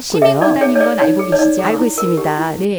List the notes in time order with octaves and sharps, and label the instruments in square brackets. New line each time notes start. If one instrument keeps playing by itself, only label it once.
[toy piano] G#4 E5
D#4 D5
G#4 C#5
C#5
G#4 D5
D#4 C#5
G#4
C#5
D#4 D5
G#4
E4
A#4
G4
E4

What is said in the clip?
시민구단인 건 알고 계시죠? 알고 있습니다. 네.